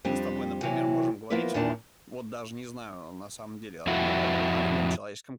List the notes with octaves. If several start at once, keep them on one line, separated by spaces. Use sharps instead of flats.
F2 G3 C4 D4
C3 E3 F#3
F3 A#3 B3 E4 A#4 B4
E2 A#2 D#3 D4 A5
F2 E4 F#4